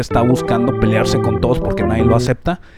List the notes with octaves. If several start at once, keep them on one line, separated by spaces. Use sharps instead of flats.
G2 A4
E3
G4
G3
A2
F3
A2
F2
E3
G3
E2 F4
B2 G4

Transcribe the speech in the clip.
está buscando pelearse con todos porque nadie lo acepta.